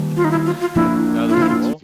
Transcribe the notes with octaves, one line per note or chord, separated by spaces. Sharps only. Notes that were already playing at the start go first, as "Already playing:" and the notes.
Already playing: D#3 G3 A#3
F4
D#4
E4
F4
F4
F3 A#3 D4 E4
E4
F4
E4
F4